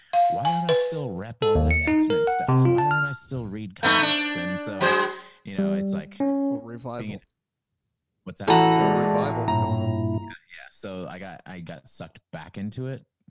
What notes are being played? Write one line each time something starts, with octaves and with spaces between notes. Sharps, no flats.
F5
G#5
B4
A4
D#2
C#7
D#4
A#4
F#5
C3
F4
A5
F6
A3 B3 D#4
D4
F#3 G#3 C5
G3
C#4
A1 E3 E4 F#4 A4 A#5
G#3 D5
A2
G2 A#2 E4 A#5